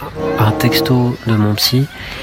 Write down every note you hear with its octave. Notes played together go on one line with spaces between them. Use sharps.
F#2 A2 D#3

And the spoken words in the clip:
un texto de mon psy.